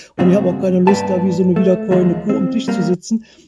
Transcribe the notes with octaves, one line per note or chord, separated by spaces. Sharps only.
G2 A#2 C#3 G#3 C4 F#4
G2 A#2 A3 B4 G5 A5
A3
D#2 F3 G#3
C4
G3 A#3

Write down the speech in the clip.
und ich habe auch keine Lust, da wie so eine wiederkäuende Kuh am Tisch zu sitzen